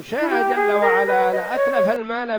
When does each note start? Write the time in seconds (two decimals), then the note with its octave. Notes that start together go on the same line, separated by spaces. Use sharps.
0.20 E4
0.30 G4
0.55 G#4
0.81 A#4
1.06 B4
1.31 D#5
1.56 C#5
1.74 C#5